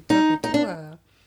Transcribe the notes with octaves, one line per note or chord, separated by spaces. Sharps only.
D#4
D#4
D4